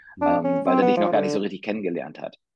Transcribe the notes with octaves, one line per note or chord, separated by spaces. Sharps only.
D4
C#4
C4
B3
F3
D3